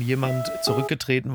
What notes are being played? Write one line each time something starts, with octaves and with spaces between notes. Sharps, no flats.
E5
G#4